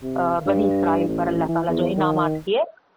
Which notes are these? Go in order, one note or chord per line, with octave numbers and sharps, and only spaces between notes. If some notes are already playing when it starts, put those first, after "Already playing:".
C3
G2
A1
E3
E2
D#3